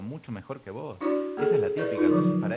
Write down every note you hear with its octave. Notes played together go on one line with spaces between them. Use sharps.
D4 E4 F#4 D5
A#3 G#4 A4
E4 B4 D5 D#5
D#4 F4 A#4
D3 F3 F#3